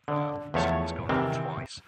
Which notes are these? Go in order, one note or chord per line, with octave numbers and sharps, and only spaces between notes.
D3
E2 F3 A3 C#5 A5
C3 D#3 E3 C4